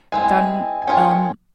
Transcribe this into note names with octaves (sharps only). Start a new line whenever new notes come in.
G#3 C4 E4 G#5
G#5
C#4 F4 A#4 C#5 G5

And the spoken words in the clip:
dann ähm,